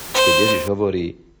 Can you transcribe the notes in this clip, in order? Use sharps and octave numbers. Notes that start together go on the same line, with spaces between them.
C5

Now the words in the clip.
keď Ježiš hovorí,